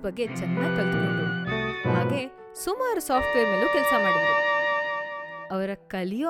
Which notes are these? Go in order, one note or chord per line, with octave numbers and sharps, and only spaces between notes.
C3 F3
G4 B4 F#6
A#2 D#3 E3
C2 A3 F#4 D#6 A6
G#2 B2 F3 F#3 A#3 B4 C5
D5 A#5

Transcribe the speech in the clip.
ಬಗ್ಗೆ ಚೆನ್ನಾಗಿ ಕಲ್ತ್ಕೊಂಡ್ರು. ಹಾಗೆ ಸುಮಾರು ಸಾಫ್ಟ್ವೇರ್ ಮೇಲೂ ಕೆಲಸ ಮಾಡಿದ್ರು. ಅವರ ಕಲಿಯೋ